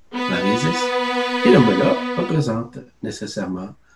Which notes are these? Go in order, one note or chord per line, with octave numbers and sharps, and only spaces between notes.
B3 B4